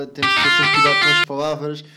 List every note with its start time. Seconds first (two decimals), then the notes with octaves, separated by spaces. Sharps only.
0.23 G4
0.37 D#4
0.44 F4
0.63 G4
0.75 A4
0.87 G4
1.02 F4